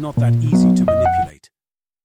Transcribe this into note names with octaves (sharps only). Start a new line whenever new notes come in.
A#2
F#3 B3
F2 D#5
F#5